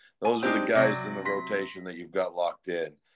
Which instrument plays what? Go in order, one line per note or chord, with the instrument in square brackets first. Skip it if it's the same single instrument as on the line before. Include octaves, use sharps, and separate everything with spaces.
[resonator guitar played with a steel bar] G#5
[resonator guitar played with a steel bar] G#3 G4 [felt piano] C4 D4 D#4
[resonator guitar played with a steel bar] C3 F#3 [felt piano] D5 A#6
[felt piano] C6 A#6 B6